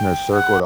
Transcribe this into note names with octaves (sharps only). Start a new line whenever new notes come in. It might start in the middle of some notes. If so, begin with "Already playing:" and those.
Already playing: G5
F#5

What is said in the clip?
in her circle. That,